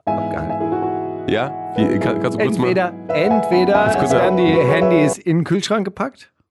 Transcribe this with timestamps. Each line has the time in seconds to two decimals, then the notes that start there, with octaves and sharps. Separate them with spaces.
0.07 G#2 E3 G#3 B3 E5 G#5
0.50 E5 G#5
0.60 E4 G#4
0.72 F#4
0.82 F#4
1.76 B4
1.80 G#2 F#3 B3 E4 G#4
2.01 E4 G#4
3.09 B4 E5
3.24 F#5
3.31 E5 G#5
3.52 F#2 F#3 B3 F#5 B5
3.75 E5 G#5
3.95 C#5 F#5
4.10 B4 E5
4.24 F#4 B4
4.39 F#4
4.53 F#4 B4
4.68 G#4 C#5
4.82 B4 E5